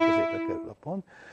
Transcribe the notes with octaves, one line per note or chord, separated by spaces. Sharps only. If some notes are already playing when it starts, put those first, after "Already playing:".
Already playing: E4